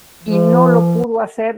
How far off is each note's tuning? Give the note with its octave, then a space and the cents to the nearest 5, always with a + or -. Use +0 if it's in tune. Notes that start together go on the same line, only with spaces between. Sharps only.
F3 -35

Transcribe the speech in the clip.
y no lo pudo hacer.